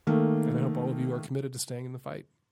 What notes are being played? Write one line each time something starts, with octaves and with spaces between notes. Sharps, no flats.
D#3 A3 A#3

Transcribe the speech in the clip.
And I hope all of you are committed to staying in the fight